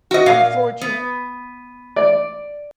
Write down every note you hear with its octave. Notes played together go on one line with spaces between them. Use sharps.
F#4 D#5
A#2 F5
B3
D5